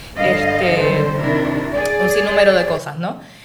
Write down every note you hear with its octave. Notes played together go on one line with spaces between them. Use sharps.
G2 D3 D#5 F5
D3 F#3 G3 C4 A4 C5
C3 D#3 D4 E4 A#4
G#4 D5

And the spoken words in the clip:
este, un sinnúmero de cosas, ¿no?